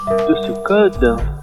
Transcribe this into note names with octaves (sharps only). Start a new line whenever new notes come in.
A#4 E5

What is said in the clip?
de ce code.